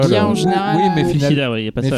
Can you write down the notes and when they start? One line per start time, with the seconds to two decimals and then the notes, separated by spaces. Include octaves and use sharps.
0.22 A3
0.35 F#4
0.47 G5
0.63 G5
0.75 G#5
0.98 F3